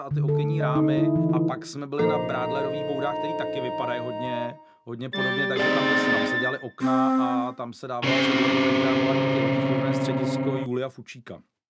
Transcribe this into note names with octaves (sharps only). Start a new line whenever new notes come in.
D3
A4
A3
D#5
D#4
E4
E3
F4
A#1 D#4 A4 A#4 C5 A#5
G3 G4 A6
C4 D#4 G#4 D5 G5
C4
C#3 C4